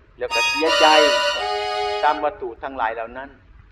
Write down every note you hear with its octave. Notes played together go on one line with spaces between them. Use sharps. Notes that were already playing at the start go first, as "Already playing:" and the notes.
A#5 D#6 G#6
D5 D#5 B5 F6 F#6 A#6
G#4 D#5 F#5